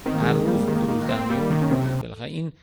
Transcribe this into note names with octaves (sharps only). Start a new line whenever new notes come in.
D#3 C4
A#3
G#3
D#3 A#3
G3 A#3
G#3
D#3
A#3
D#3 A#3
C4
G3 A#3
D#3
C#4
C3 C4